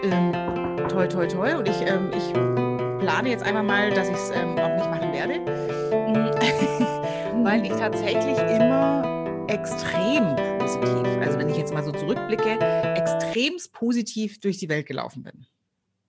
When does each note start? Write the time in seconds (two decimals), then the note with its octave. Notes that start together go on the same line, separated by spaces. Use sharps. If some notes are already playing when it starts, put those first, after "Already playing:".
Already playing: C4 G4
0.11 F3
0.33 F3
0.56 C4
0.78 D3
1.00 D3
1.22 G3
1.45 D3
1.67 F3
1.90 G4
2.13 F3
2.35 B2
2.57 B3
2.79 B2
3.01 G3
3.23 G4
3.46 G3
3.69 B3
3.91 G3
4.14 B3
4.36 B3
4.57 E3
4.81 B3
5.02 F3
5.25 F3
5.47 D3
5.69 D3
5.91 A3
6.14 D3
6.36 A4
6.59 D4
6.81 D4
7.03 E3
7.25 G2
7.47 G3
7.70 A2
7.92 F3
8.14 A3
8.37 E3
8.60 E3
8.82 B3
9.03 B3
9.26 G2
9.49 E3
9.71 B3
9.94 E4
10.15 E4
10.37 G3
10.60 B3
10.82 B2
11.04 G3
11.27 D3
11.49 C4
11.72 G3
11.94 G3
12.16 F4
12.38 A4
12.61 E3
12.83 E3
13.06 D4